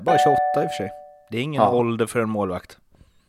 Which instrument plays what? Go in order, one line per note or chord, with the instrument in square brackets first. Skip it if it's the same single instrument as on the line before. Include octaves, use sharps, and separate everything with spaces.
[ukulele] D5 F#5